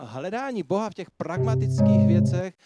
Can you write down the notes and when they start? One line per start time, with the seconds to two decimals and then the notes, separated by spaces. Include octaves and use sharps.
1.37 G2 C3
1.78 G#2 C#5 D#5